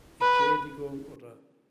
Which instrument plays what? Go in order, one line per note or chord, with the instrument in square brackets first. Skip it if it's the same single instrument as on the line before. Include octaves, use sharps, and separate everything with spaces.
[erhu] B4